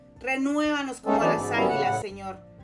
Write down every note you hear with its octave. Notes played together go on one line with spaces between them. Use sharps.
G#3 A3 C#4 D#4 A4
E3 F#3 B3 D4 D#4 D5
G#2
F#3 G3 B3 C#4 E4
C#3 F#5
A2 F#5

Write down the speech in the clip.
Renuévanos como a las águilas, Señor.